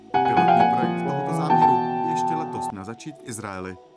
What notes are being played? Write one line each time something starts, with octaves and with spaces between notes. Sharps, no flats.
C3 F#5 G#5
F#5 G#5
F3 F#5 G#5
F5 G5
A#2 F#5 G#5
F3
C#3
E3
B2 G5 A5
G5 A5